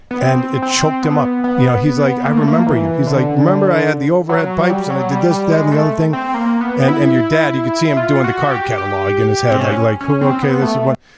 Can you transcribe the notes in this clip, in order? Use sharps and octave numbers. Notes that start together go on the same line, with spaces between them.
B3
C4
C4
B3
B3
A#3
A3
A#3
E3
D3
D3
F#3
G3
F#3
G3
G3
G#3
A3
C4
A#3
B3
E4
F4
F#4
G4
G4
C4
C#4
C#4
C4
B3
A3